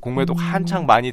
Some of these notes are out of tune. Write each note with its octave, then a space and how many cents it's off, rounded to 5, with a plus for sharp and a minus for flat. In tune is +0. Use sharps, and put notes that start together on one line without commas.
F3 -40